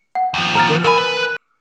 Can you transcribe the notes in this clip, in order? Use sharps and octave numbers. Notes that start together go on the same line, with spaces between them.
F#5
D#2 F3
A#5 F6 A6
F3 A#4 G#5 B5
B4
F#6